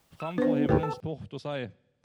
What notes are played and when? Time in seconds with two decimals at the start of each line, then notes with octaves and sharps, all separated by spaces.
0.20 E6
0.38 B3 D4 B4 C5
0.69 D#2 A2 D3 G4 B4 G5
0.83 A4 A5